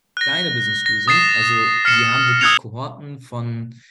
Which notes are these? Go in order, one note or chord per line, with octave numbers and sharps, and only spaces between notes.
F#6 A#6
A#6
D#6 A6 C7 E7
F6 C7 C#7 E7
D#6 E6 F#6 G#6 C#7 F7